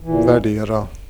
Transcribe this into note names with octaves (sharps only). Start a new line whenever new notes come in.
E2 A#2 E3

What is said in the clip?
värdera